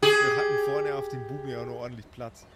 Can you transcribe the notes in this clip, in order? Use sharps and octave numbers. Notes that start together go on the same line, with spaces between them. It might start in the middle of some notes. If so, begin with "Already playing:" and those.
G4 G#4